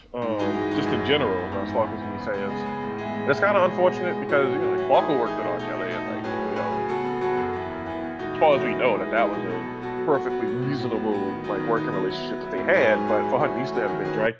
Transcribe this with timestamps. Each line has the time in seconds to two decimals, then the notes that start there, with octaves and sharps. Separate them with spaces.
0.22 G#2
0.38 E3 G#3 D#4 F#4
0.54 G#2
0.71 E3 G#3 D#4 F#4
0.86 F#2
1.03 E3 B3
1.20 F#2
1.35 E3 B3
1.52 G#2
1.68 E3 B3
1.85 G#2
2.01 E3 B3
2.16 C#3
2.34 G#3 B3
2.50 C#3
2.65 G#3 B3
2.83 A2
2.98 E3 G#3 B3 E4
3.15 A2
3.31 E3 G#3 B3 E4
3.47 B2
3.63 G#3 B3
3.79 B2
3.95 G#3 B3
4.13 A2
4.29 F#3 C#4 F#4
4.45 A2
4.61 F#3 C#4 F#4
4.78 E3
4.94 A3 D#4 G#4
5.09 E3
5.26 A3 D#4 G#4
5.42 B2
5.59 A3 D#4 A4
5.75 B2
5.91 A3 D#4 A4
6.07 A2
6.24 F#3 C#4 G#4 B4
6.40 A2
6.56 F#3 C#4 G#4 B4
6.72 C#3
6.89 F#3 B3 F#4 A4
7.05 C#3
7.21 F#3 B3 F#4 A4
7.37 F#2
7.53 E3 B3
7.70 F#2
7.86 E3 B3
8.03 E2
8.19 B2 A3 D#4 F#4
8.35 E2
8.51 B2 A3 D#4 F#4
8.68 E3
8.84 G#3 D#4
9.00 E3
9.16 G#3 D#4
9.33 B2
9.48 F#3 B3 F#4 A4
9.65 B2
9.81 F#3 B3 F#4 A4
9.98 F#3
10.14 B3 F#4
10.30 F#3
10.47 B3 F#4
10.62 A2
10.80 F#3 B3
10.95 A2
11.12 F#3 B3
11.28 D#3
11.44 F#3 B3 D#4
11.60 D#3
11.77 F#3 B3 D#4
11.92 F#3
12.10 B3 E4
12.26 F#3
12.41 B3 E4
12.57 G#2
12.74 F#3 C#4 G#4 B4
12.90 G#2
13.07 F#3 C#4 G#4 B4
13.24 E3
13.39 A3 C#4 F#4
13.56 E3
13.72 A3 C#4 F#4
13.88 D#3
14.05 F#3 C#4 G#4 B4